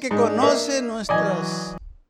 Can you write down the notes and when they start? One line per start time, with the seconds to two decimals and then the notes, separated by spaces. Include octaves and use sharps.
0.11 G#2 D4
0.41 A#3 D#5 E5
1.09 E3 F#3 D5 D#5 G#5